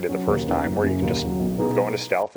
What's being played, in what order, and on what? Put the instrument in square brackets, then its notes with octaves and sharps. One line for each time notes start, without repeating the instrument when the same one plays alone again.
[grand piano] F#3 C#4 F#4
D#2
C#3 B3 D#4
F#1
F#2 C#3
D#2
C#3 F#3
B1
B2 B3 D#4 G#4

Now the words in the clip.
did the first time, or you can just go into stealth